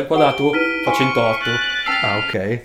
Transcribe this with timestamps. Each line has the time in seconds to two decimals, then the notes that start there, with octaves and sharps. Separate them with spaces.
0.14 G4 F#5 D7 G7
0.53 D#4 E4 B4 F6 B6 D#7
0.87 F5 G#5 C6 C#6
1.43 F#6 A6
1.86 C#4 A5 E6 F6 B6 C7